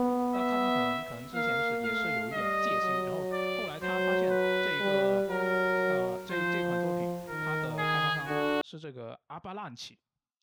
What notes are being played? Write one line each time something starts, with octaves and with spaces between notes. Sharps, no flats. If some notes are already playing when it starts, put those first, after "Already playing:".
Already playing: B3
E5
A#3 F5
A3 F5
G3 D#5
F#3
D5
F#3 C5
B4
G3
F#3 A#4
F3 C5
D#3 A#4
G#4
D3 F#4